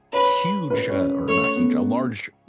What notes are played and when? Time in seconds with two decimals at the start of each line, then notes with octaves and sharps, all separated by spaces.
0.12 B4 C#5
0.70 B4
0.89 C#4
1.28 A3 C#5
1.56 B3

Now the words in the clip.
huge uh, or not huge a large